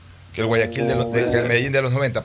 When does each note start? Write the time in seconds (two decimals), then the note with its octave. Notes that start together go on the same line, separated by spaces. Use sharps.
0.40 A#2
0.77 A#2
1.15 B2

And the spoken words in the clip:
que el Guayaquil de los, de- que el Medellín de los 90.